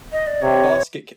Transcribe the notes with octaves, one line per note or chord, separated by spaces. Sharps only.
D#5
D5
C3 C#5